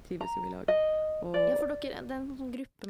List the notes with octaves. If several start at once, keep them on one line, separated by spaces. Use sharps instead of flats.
A#5
D#5
D5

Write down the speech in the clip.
trives jo i lag. Og, Ja, for dere, det er en sånn gruppe